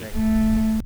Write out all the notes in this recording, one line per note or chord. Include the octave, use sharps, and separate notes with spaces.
A3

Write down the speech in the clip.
think.